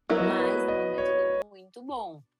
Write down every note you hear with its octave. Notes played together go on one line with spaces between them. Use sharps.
F#3 B3 E4 A#4
D#5
C#5
B4
D#5
C#5